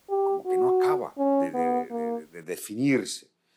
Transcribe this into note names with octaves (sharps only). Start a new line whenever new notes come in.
G4
F#4
C#4
B3
A#3